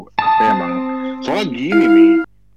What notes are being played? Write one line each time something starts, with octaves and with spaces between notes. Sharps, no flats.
A5 D#6
C4
E4 F5